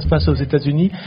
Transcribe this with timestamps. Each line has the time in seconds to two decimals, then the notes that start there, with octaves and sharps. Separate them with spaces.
0.05 E2